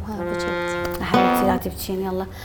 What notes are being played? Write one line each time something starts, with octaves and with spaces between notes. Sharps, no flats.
F3
F2 B3